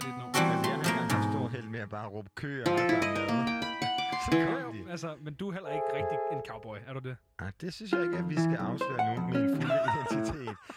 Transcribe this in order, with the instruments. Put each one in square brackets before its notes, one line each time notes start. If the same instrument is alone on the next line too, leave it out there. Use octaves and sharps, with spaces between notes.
[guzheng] B3
E3 G3 A3 C4 F#4 A4
A3 C6
F3 A3 A#3
G#2 B2
[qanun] F3
A4
E4
D#5
A#4
A#3
G5
B5
F#5
D6
C6
E3
[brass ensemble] G#4 A4 C5 E5 G#5
[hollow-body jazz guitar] F4
F2
E3
B1
C5
F#5
F2
C#4
D#2
E5
A#5
A2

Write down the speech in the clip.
det i et nummer. Altså, jeg har engang haft stor held med at bare råbe køer, der er mad. Så kom Jo, jo, de. altså, men du er heller ikke rigtig en cowboy, er du det? Ah, det synes jeg ikke, at vi skal afsløre nu, min fulde identitet.